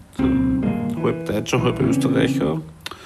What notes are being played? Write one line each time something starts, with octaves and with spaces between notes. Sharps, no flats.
C#2 C4
D#1 G2 G#3 A#3
E3
A#1 E3
C#3 E3 C4 C#4